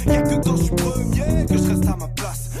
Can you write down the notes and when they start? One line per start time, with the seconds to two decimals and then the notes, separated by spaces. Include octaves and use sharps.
0.06 A1 C#3 C#4 D4
0.46 E3 F#3 C4
0.71 C#2 F3
0.95 A1
1.26 G#1 E2
1.50 F#2 D#3 F#3 D4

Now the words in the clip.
Y a que quand je suis premier que je reste à ma place.